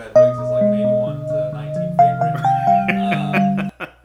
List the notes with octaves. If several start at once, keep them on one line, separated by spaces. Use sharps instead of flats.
B2 D#5
B2
G#3
B2
D3
D3
D3
F3
C3 F5
D#3 F5
C3 G5
G3 F5
G3
D3
G3